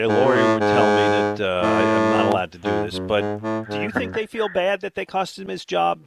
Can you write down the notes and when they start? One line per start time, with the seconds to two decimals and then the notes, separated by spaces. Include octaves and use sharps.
0.09 G#2
0.25 B2
0.35 A2
0.61 G#2
1.62 A2
2.65 G#2
2.91 F#2
3.17 G#2
3.41 A2
3.68 G#2
3.93 F#2